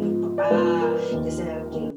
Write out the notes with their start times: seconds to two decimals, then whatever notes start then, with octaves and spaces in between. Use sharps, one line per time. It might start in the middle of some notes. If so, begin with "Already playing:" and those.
Already playing: G#2 F3 B3
0.38 D5
0.50 G#2 F3 B3 B4
0.81 A#4
1.11 D#2 D#3 A#3
1.72 D#3 A#3